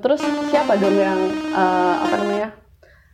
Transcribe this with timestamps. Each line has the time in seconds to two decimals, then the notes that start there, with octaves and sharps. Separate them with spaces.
0.20 D#4
0.23 D4
0.54 C4
0.84 D#4
2.05 F4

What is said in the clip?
Terus siapa dong yang uh, apa namanya?